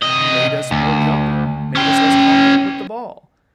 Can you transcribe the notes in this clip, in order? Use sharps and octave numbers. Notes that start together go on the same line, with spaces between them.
C3 D#5
D2
C#4 G5